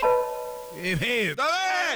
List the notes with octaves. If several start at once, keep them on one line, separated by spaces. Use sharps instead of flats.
B4 C#5 D#5 A5 B5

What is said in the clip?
Hip,